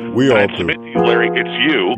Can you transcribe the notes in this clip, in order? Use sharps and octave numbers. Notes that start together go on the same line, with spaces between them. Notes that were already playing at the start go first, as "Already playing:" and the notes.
Already playing: A#2 A#3
F3 B3 F4 G#4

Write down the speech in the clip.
We all I do. submit to you, Larry, it's you.